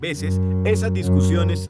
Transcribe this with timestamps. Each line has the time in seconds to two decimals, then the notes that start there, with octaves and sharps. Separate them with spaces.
0.15 F#2
1.00 F#2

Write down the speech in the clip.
veces esas discusiones